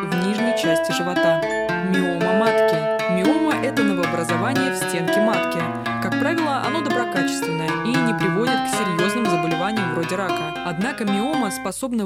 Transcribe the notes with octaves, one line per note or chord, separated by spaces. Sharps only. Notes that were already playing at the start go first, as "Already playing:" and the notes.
Already playing: G3
B3
A3
E4
C4
E4
A3
F3
C#4
A3
A3
A3
A3
D#4
A#2
C#4
A#2
A#2
F#3
F#3
E4
B3
A#2
A#2
C#4
A#2
G#3
F4
C#4
A#4
E3
E3
E3
C4
G#3
G#3
F4
C4
B2
B2
F4
C4
G#3
C4
C4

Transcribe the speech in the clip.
в нижней части живота. Миома матки. Миома– это новообразование в стенке матки. Как правило, оно доброкачественное и не приводит к серьезным заболеваниям вроде рака. Однако миома способна